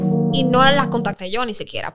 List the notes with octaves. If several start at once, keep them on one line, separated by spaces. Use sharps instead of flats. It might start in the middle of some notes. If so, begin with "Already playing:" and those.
Already playing: D#3 F#3 A#3
A#3
A#3